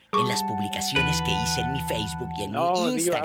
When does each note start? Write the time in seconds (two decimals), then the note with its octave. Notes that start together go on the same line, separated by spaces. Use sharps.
0.13 G3 G#4 F#5 A5 C#6 D6
0.96 D#2 D3 E3 B4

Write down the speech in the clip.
en las publicaciones que hice en mi Facebook y en No, mi diva, Instagram.